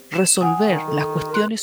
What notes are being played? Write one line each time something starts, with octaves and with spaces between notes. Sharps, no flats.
E7
F#5 G#5 D#6
D#3
A4
C6 F#6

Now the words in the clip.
resolver las cuestiones